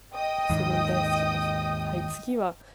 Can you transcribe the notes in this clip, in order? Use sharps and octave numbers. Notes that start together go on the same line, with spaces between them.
D#5 G5 D#6
D#2 G#2 D#3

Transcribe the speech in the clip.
すごい大好きです。はい次は